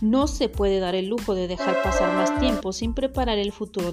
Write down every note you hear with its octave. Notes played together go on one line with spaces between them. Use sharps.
C#4 C5 E5
D4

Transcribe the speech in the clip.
no se puede dar el lujo de dejar pasar más tiempo sin preparar el futuro